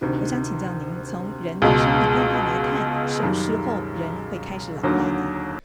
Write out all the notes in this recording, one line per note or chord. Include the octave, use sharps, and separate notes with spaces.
D2 C3 D#3
C#2 B2 G#3
F#2 D#3 G3
D#2 D3 F#3 A#3